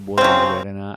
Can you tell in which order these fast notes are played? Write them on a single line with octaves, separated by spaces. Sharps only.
C4 C#3 F#3